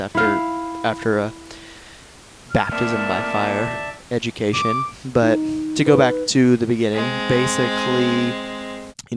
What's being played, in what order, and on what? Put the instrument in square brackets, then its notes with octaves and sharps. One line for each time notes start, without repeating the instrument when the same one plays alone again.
[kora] E4 F5
[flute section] F6
[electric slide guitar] A2 A#3 C4 [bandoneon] D5 E5 A5
[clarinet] D6
[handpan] D#4
B4
[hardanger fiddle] G#3 C4